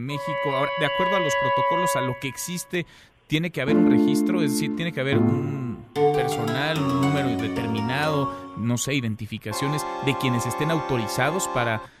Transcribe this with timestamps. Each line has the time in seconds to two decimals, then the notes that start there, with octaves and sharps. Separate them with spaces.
0.11 C#5 B5
3.68 A3 D4 F4
5.12 B1 A2 F4
5.96 D3
6.14 G4
6.32 F5
6.47 E4
6.76 F#2
6.89 E4
7.03 F#5
7.17 D#5
7.39 D5
7.56 A#3
7.77 A#4
8.03 C#4
9.51 G3 C#4 F4 C5 A5 C#6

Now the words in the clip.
México. Ahora, de acuerdo a los protocolos, a lo que existe, tiene que haber un registro, es decir, tiene que haber un personal, un número determinado, no sé, identificaciones de quienes estén autorizados para